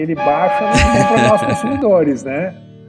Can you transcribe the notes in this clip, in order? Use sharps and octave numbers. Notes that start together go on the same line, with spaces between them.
D5 G#5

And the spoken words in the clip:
Ele baixo é muito bom para nós consumidores, né?